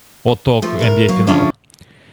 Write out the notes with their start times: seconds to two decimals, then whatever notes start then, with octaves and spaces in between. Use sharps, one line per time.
0.62 F3 A3
0.79 A2 A4 A#4
1.09 F#3 A#3
1.27 C#3 F3 A3 C#4 D4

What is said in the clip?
od tog NBA finala.